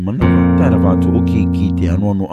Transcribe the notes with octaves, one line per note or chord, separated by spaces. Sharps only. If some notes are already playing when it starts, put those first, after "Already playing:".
F2 A#2